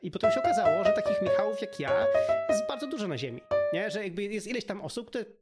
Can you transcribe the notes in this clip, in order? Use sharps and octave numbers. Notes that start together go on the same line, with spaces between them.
E5
F5
E5
D#5
D5
C#5
C#5
C#5
D#5
E5
D#5
D5